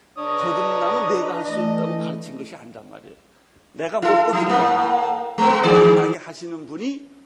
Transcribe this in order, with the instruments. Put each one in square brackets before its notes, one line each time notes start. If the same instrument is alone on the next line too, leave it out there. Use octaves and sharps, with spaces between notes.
[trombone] D4 [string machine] B4 D#5 A#5 [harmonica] C#5 D#6
[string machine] E3 A3 [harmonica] D#5
[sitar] E4 A4
F#3 E4
A2 A#3
G#3 B3
D#3 G#4 D5